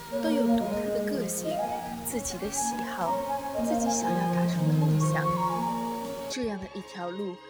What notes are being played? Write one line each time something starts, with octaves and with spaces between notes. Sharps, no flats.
A#3 C#5
C#5
C#5
F5
G#3 D#5
F3
D#5
F5
A#3 G#5
C#4
A#3 G#5
C#4 A#5
G#5
A#3 D#5
F5
G#5
F3 G#5
D#3
F3 C#6
C#6
A#5
A#3 G#5
A#5
C#4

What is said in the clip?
都有独特的个性、自己的喜好、自己想要达成的梦想。这样的一条路